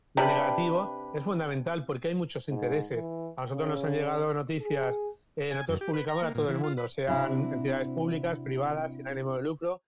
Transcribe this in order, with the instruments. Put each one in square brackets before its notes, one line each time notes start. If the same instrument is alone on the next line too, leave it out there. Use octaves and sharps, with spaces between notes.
[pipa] C3 [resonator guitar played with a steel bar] D4 G4 B4
[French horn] G#2
E3
C#3
G#4
[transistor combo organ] G#5
F#2
G4
B4
A#5
A#3
A#2
E3
F4
B4
[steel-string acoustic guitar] C3 C4 D4 E4 F#4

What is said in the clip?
lo negativo, es fundamental porque hay muchos intereses. A nosotros nos han llegado noticias, eh, nosotros publicamos a todo el mundo, sean entidades públicas, privadas, sin ánimo de lucro,